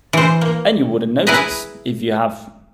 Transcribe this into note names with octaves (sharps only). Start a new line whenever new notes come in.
E3 C5
A#3
E4 G#4 B4 E5 G#5 A#5